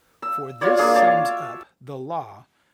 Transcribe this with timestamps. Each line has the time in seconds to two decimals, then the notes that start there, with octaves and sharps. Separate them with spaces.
0.22 E6
0.61 F4 F#4 C#5 D5
0.79 A#3 D4 G#4
0.95 C#5 A5 D6
1.25 E5